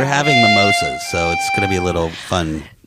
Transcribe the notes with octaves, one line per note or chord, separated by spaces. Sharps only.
F5
G5